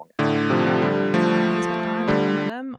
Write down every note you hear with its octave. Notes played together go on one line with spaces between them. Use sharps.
A2 D3
C3 F3
C3 F3
D3 G3
F3 A3
D3 G3